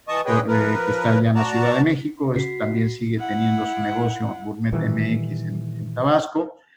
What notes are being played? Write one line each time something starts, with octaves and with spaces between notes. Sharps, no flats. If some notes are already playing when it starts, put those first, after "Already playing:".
E3 D#5 A5 C#6 D#6
G#4 B4 C#5 D#5 G5
F3 A#4 B4
F#4 D5 A5 A#5
C#3 F#4 B6 C7
E4 F#5
A#2 D#3 E3 G3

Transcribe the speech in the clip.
Eh, que está allá en la Ciudad de México, también sigue teniendo su negocio Gourmet MX en, Tabasco,